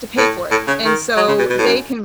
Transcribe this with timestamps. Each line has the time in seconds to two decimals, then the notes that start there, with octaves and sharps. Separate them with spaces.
0.18 A2
0.51 A2
0.68 C#3
0.85 D#3
1.17 F#3
1.28 C#3
1.39 B2
1.50 B2
1.58 A2
1.67 F#2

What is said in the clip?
to pay for it and so they can